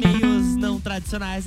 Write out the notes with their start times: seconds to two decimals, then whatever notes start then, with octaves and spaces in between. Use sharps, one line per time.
0.05 F3
0.14 A3
0.23 B3